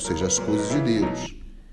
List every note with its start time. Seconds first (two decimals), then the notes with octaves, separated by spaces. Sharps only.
0.05 C#3 F#3 A#4
0.21 B4
0.37 A#2 F#3 A#4
0.48 B4
0.59 D#4
0.70 C#3 E3 E4
1.02 B2 F#3 D#4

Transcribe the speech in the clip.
seja, as coisas de Deus.